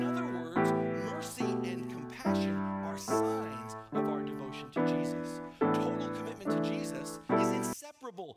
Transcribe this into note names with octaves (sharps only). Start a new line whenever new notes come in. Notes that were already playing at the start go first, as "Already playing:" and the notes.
Already playing: B2 B3 E4
A2 E3 B3 G4
B2 A3 G4
G2 G3 E4
A2 A3 E4 A4
D3 A3 G4
E3 B3 D4
A2 E3 B3 D4 A4
E3 A3 D4
B2 G3 E4 A4